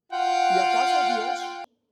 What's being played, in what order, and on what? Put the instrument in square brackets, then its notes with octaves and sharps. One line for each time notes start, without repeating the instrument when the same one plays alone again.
[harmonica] F4 G5 [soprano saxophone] F#5